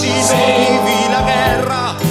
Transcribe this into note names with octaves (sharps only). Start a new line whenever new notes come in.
G#3 A3 C4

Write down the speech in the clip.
si no viví la guerra.